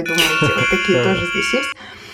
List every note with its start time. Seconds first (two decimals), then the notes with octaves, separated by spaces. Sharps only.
0.06 F#6 A6 D7 D#7
0.25 C#6 F6 F#6 E7 F7 G7
0.58 F#6 G#6 C7 D7 F#7
0.79 G#6 F7
1.32 C#7 F7 F#7